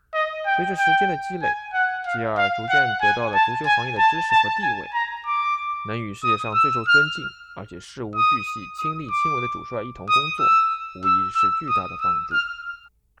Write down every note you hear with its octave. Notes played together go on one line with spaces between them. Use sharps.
D#5
G5
G5
G#5
F#5
F5
F5
F#5
G#5
A5
G#5
A5
A5
G#5
A#5
D6
D#6
E6
F6
D#6
D#6
D6
D#6
E6
E6
E6
D#6
E6
F6